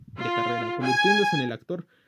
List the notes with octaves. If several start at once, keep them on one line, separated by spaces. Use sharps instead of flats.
F4
G#5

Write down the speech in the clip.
de carrera, convirtiéndose en el actor